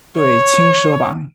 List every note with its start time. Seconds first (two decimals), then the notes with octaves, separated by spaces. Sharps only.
0.18 C#5